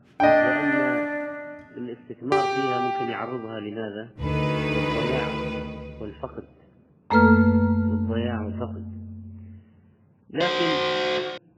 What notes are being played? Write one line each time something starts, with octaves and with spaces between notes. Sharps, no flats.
D4 D#5 G5
G4
D2 D#3 B4
F#2 A3 A#3 A4 B4 F6
F#4 C5